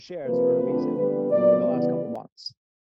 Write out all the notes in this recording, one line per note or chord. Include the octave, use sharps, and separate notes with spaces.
C3 F3 A#3 B4
D3 F3 A3 C4
D3 G3 B3
A#2 F#3 B3 D5
C#3 E3 G3 B3